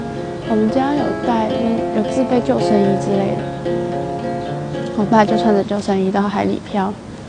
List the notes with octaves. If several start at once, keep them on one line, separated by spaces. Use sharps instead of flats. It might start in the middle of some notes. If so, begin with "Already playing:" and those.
Already playing: C#3 A#3
F3
G#3 C#4 E4
F3
G#3 C#4 E4
F3
A3 C4
F3
A3 C4
C#3
F3 G#3
C#3
F3 G#3
C#3
F3 A#3
C#3
F3 A#3
D3
F3 A#3 C#4
D3
F3 A#3 C#4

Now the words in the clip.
我们家有带，就是有自备救生衣之类的。我爸就穿着救生衣到海里漂，